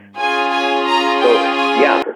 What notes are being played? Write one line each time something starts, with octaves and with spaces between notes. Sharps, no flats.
C#4 F4 G#4 G#5
G#5
A#5
G5
G#5